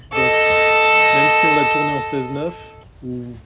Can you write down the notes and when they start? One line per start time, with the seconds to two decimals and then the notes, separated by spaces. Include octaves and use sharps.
0.13 A4 D#5